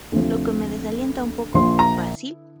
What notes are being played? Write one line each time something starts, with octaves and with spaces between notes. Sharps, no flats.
D2 C3 F3
A#1 A#2 F3 C6
A#5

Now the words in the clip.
lo que me desalienta un poco. ¿Fácil?